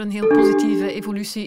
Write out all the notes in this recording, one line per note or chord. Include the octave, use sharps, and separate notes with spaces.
A4
D4
G4